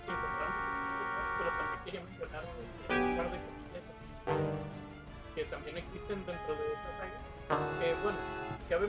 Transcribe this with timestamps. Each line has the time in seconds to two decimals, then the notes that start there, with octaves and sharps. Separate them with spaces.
0.08 F#4 G4 A#4
2.89 B1 B3 G4 G#5 D7
4.27 G2 D3 D#3
6.32 D#5 G#5
7.50 A2 D3 D#3 F#4 A5 E6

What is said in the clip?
que encontramos en War, pero también quería mencionar este, un par de cosillas así que, que también existen dentro de esa saga. Que bueno, cabe